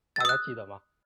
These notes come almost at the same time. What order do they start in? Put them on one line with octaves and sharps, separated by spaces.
A6 E6 D#6 F#6